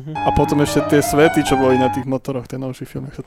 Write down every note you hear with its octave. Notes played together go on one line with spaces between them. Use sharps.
G2 G#5
D#3
D5
G2
D#5
E5
G2 F5
F#5
G2
G5
G2
G#5